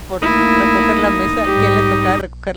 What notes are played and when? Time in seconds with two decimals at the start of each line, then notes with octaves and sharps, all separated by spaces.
0.22 A3 A#3 D#4 E4
1.46 G#2 G3 G4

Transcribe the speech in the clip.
por recoger la mesa, quién le tocaba recoger